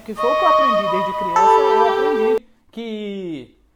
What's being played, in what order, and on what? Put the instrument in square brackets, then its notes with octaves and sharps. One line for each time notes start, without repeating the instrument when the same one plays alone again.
[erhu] D#5 [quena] C#6
[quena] B5
[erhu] G4 [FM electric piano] A4